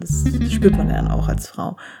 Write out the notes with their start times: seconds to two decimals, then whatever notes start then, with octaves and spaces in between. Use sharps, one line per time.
0.09 D2 D3
0.26 C4
0.34 B3
0.41 A#3
0.52 A3
0.62 G#3
0.72 G#1 G#2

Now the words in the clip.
Das spürt man ja dann auch als Frau